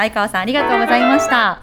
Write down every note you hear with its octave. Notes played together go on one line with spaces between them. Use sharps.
F#3 A3 B3 E4
D#4 F4 G4
A#2 D#3 D#4 E4 D5
A3 F4 E5 F5
C3 A3 E5
A3 C#5